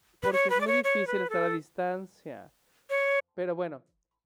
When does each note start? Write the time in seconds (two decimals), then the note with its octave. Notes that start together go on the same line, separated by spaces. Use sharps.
0.23 B4
0.33 C#5
0.50 B4
0.61 D5
0.67 C#5
0.84 C#5
1.07 B4
1.30 A4
2.90 C#5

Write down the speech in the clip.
porque es muy difícil estar a distancia. Pero bueno,